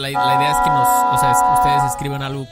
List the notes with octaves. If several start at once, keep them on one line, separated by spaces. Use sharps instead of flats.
B3 C#4